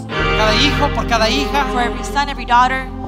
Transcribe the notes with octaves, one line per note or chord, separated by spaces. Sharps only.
D#3 G4
G#3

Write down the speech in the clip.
por cada hijo, por cada hija, for every son, every daughter,